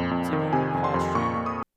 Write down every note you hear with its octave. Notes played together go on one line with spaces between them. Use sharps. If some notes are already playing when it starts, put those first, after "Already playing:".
Already playing: F2 A#2
F2
D#3
C3 G#5
F2
C6
F2
A#2 C#6
A#2
D#6